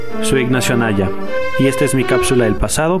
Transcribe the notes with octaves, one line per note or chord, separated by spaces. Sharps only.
A3
G3
C5
F#4